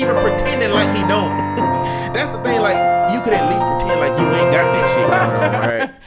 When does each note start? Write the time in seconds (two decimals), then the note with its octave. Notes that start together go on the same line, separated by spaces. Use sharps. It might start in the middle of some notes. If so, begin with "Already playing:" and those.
Already playing: G2 D3 F3 C5
0.17 D5
0.45 C5
0.73 G2 D3 G3 D5
1.03 A#5
1.31 A#5
1.59 F2 C3 F3 A#5
2.45 F2 F3 G5
2.74 F5
3.03 F5
3.32 A#2 F3 G5
3.60 A#5
3.89 C5
4.18 F2 C3 F3 A#4
4.40 C5
4.62 A#4
4.82 C5
5.03 A#2 F3 D5
5.32 A#4